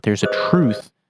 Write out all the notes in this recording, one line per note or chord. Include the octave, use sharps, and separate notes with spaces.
G4 G#4 B4 C5 D#5 D#6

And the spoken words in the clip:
There's a truth